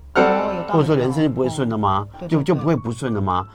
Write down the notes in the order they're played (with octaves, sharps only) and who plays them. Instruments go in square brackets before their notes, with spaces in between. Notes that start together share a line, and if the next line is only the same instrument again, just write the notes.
[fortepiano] G3 C4 A4 F#5 F6